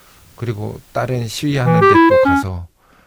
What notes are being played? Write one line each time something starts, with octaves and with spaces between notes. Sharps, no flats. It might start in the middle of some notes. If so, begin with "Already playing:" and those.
E3
G4
E4
C5
C#4